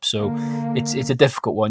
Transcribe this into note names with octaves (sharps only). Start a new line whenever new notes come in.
D3 A#3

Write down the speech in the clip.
So it's it's a difficult one.